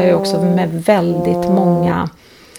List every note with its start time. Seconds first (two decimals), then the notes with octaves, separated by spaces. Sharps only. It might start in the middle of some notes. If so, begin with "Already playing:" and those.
Already playing: G3
1.08 F3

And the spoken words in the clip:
jag också med väldigt många